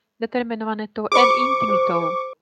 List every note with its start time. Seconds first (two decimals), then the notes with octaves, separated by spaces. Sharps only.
1.12 G#4 C5 B5 C#6 D6
1.68 G#4 C5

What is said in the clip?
determinované tou intimitou